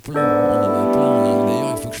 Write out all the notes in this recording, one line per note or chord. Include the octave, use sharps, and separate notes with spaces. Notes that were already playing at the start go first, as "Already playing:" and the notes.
G#2 B3 D4 A4 D5
G3 A3 B3 E4